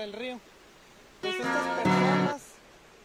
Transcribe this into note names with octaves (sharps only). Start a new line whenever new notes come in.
F#4
F2 A#3
F2 A#2 D3 F#3